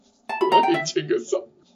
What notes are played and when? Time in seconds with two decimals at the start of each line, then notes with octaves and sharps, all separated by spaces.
0.29 A5
0.41 B5
0.52 A#5
0.63 G5
0.74 E5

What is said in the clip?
我要给你签个手，